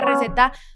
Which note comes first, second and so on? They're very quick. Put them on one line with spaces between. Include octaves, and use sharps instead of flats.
C#5 B3 C#4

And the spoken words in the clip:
receta.